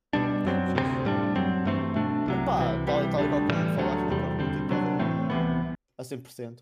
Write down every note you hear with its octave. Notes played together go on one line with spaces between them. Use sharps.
B2 G3 D4
F#2 F#3 C4
D2 C3 G3 C4
A2 G3 D4
F#2 F#3 C4
G2 E3 A3 C4
B2 A3 D4
C2 C3 F#3
C2 C3 E3
C2 C3 E3 G3
D2 D3 G3 D4
A2 E3 G3
D2 D3 F#3 A3
E2 C3 G3
D2 D3 G3 C4
C3 F#3 B3 D4
A2 E3 A3 C4
C2 C3 E3 B3